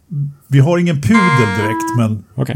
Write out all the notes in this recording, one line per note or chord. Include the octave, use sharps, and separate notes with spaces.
A#3 C6
E4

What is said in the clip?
vi har ingen pudel direkt, men, Okej.